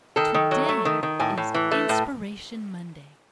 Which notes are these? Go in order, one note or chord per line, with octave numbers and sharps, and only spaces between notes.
D#3 A4
D#3
F#3
A3
D#3
D#3
A2 G#5
A2
E3
A3
A2